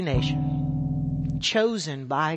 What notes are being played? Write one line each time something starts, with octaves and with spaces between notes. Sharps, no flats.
E1 D3 C4